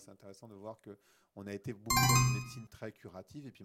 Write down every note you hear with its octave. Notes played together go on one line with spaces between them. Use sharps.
C6
G5
B5
C6
D#6